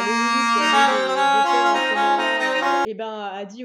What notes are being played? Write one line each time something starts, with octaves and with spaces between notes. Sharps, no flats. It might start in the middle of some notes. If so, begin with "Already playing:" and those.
Already playing: A#3
D#4
C#4
C4
C4
C#4
C#4 F4
F4
C4 D#4
C#4 F4
C4 D#4
C4 D#4
D#4
C#4 F4